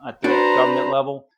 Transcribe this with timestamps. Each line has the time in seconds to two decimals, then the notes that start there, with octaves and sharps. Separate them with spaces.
0.24 D4 F#4 B4 C5 A#5